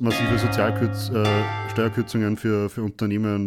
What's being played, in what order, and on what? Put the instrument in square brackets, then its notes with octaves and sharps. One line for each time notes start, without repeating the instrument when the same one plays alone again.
[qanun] C#4 D#5 F5
[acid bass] G#2
[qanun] G4 A4 F5